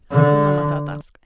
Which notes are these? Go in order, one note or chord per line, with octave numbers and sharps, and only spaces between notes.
D3